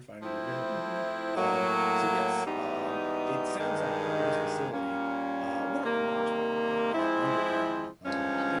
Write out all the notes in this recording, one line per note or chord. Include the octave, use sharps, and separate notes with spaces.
F3 A3 C4 E4
A2 F#3 A#3
G#2 E3 G3 B3 D#4
G2 D#3 G#3
A#2 G3 A#3 C#4
C3 D#3 G3 A#3
F3 G#3 C4 E4
G2 D3 F3 G#3 C#4